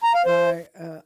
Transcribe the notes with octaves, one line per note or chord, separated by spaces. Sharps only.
A#5
F5
C5